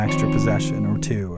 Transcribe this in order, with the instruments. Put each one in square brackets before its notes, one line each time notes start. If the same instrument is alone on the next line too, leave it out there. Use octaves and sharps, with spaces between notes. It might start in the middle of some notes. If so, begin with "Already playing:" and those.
[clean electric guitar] D#3 F3 C#5 [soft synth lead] C4